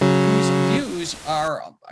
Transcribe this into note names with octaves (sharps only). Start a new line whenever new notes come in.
C#3 F#3